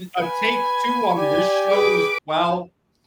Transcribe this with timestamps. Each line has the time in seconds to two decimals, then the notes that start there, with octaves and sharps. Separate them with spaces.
0.20 B4 G#5
1.17 G4 D5 G#5
1.70 G#4 B4 D6